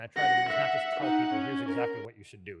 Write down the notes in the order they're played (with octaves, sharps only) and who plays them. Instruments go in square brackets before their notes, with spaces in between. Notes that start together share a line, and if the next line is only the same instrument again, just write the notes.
[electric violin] F#5 A#6
E5 F#5
D#4 F#5
C#4
A#4